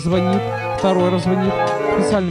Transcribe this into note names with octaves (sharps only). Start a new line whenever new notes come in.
F3
F#5
A#3 F#5
F3
G#5
F3 F#5
G#5
D3
A#5
D4
F#3
G#3 F#5
G#5
F3
F#5
G#3 G#5
G#5
D3
F#5
F5
B3 D#5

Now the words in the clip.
звонит, второй раз звонит, специально